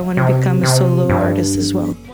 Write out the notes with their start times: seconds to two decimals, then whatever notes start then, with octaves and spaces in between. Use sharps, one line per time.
0.17 C3
0.63 C3
1.10 G2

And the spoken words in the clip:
want to become a solo solo artist as well.